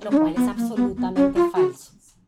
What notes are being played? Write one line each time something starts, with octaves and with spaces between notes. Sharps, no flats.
C#4
D#4
B3
A#3
B3
B3
C#4
F4
F#4